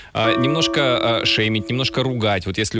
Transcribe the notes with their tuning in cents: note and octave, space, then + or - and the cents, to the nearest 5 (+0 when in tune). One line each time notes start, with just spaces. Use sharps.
E4 +15 C#5 +0 D6 +5